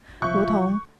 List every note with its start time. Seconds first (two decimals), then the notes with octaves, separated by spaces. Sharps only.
0.22 C2 F3 F4 E5 C#6 F#6 G6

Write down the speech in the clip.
如同